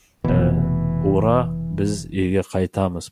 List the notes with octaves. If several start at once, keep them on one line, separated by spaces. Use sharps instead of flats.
F1 B2 E3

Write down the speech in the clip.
Ә, ура біз үйге қайтамыз.